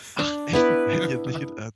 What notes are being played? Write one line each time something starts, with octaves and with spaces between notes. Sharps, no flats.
D4
B3 E4 B4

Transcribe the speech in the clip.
Ach, echt? Hätte ich jetzt nicht gedacht.